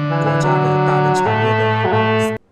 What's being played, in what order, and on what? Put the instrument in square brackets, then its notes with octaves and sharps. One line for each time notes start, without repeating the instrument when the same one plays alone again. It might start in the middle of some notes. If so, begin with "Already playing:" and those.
Already playing: [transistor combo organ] D3
[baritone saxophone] E3
E3
F#3
[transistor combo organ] A2 [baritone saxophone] A3
[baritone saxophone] F#3
[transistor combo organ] A2 [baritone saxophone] A3